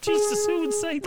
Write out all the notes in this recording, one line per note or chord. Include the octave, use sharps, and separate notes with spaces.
G#4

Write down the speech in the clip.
Jesus, who would say that?